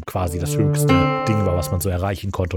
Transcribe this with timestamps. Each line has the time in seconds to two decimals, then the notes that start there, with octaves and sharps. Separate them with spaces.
0.25 D3
0.89 C4